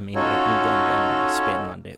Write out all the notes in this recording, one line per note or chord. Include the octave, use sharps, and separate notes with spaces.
C#4 D#4 F4 F#4 A4 C#5